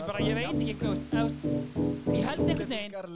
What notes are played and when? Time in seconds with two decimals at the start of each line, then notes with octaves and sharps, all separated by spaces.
0.19 D2 D3 B3 D4
0.50 D2 D3 B3 D4
0.81 D2 D3 B3 D4
1.12 D2 D3 B3 D4
1.43 E1 E2 D3 B3 D4
1.75 E1 E2 D3 B3 D4
2.06 E1 E2 D3 B3 D4
2.38 E1 E2 D3 B3 D4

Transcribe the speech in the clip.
ég, bara, ég veit ekki hvað, veist, eða, veist, ég held einhvern veginn-